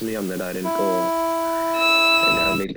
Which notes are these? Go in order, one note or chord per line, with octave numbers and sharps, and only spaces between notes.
E4
E6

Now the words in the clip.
så mye jevnere der enn på enn jeg vil